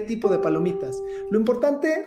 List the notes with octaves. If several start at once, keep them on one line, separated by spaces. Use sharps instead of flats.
G4